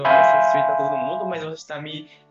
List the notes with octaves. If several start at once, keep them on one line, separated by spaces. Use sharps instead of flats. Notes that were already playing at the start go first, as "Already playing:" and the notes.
E5 F5 G#5 B5 C6 G6